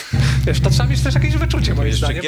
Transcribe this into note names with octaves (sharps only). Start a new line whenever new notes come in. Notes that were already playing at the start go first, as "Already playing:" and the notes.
C2 A#2 D#3
D3
F3
C2 A#2 D3
C2 A#2
C2 A#2 D#3